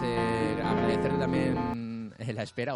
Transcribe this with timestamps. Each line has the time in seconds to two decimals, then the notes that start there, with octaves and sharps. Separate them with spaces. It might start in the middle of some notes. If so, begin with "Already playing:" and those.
Already playing: F3 A#3
0.17 F2 F3
0.40 D#3
0.64 F3
0.71 G#3
0.78 F3
0.87 G#3
1.10 F3
1.33 D#3
1.56 F3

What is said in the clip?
Eh, agradecerte también eh, la espera.